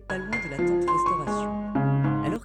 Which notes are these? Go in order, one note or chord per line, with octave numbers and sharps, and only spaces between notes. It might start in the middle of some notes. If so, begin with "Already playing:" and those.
G#6
C7
F3
C6
C#6
G#3
C#3
G#2